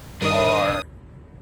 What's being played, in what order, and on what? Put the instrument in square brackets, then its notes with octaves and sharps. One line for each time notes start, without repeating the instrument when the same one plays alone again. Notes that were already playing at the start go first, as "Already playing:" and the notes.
[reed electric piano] G2 D#3 D#5 [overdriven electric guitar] D4 D#4 [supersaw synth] A#4 [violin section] D#6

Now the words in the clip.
are